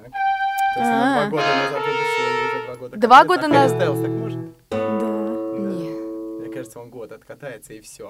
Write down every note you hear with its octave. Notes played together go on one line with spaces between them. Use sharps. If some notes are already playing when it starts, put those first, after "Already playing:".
G5
A#3 C4 D#4 F4 G#4
A4 A#4
B2 E3 E4 A4
A2 B3